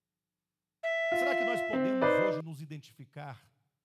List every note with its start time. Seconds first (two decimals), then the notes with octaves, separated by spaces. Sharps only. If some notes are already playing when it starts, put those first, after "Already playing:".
0.83 E5
1.12 F4
1.73 C4
2.02 D#4 B4 C5 D5